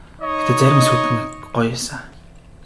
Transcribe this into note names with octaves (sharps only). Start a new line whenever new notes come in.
D#4 C#5 D#5